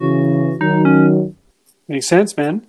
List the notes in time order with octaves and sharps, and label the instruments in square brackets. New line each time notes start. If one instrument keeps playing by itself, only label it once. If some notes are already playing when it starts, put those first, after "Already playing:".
Already playing: [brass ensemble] C#3 E3 [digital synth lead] F#4
[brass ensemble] D#3 F#3 [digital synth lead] D#4
[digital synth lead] C#4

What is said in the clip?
Makes sense, man.